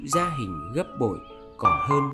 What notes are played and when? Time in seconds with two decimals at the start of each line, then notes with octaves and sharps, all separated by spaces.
0.13 D#6
1.65 D6
1.91 C6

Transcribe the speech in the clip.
gia hình gấp bội còn hơn